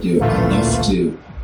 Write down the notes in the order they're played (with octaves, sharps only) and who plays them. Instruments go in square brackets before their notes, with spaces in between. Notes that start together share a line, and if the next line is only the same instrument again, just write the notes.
[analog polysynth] A1 D2 A#2 E3 A3 F4